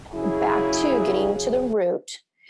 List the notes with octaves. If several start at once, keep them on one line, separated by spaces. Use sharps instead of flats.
C#3 F#3 E4 G#4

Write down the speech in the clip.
back to getting to the root